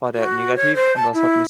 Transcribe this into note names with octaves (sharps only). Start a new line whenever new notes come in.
F#4
C#5
C5
A5
E4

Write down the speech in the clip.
war der negativ und das hat mich